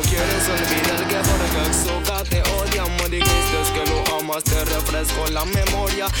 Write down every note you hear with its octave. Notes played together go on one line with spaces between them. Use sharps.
F2 E4
G4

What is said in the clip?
Quieres olvidar que por caso te odia. Me dijiste que lo amas, te refresco la memoria.